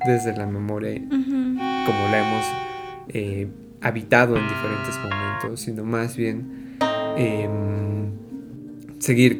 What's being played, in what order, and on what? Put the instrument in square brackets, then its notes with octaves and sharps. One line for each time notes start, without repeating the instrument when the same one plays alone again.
[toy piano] F#5
[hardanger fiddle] F#4 G5
[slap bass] C3 [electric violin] E5 F6
[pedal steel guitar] F4 A#4 C#5
[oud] A2 [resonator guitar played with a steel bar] C4 A#5 [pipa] D#4